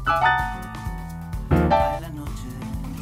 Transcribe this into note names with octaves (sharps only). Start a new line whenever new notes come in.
E5 G#5 D6 E6 F#6
F#5 A5 A#5 D#6 F#6 A6
D#2 F3 A#3 D#4
D5 E5 G5 A5